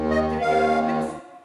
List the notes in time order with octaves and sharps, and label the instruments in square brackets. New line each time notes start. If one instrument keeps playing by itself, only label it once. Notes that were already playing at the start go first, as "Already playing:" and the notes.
Already playing: [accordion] D#2 D#3
D#5
D#2 D#3 F5